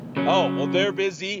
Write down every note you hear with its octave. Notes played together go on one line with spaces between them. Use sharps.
C#3 F#3 C#4